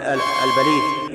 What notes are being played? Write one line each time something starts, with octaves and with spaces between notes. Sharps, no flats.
C6 C#6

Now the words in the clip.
البليد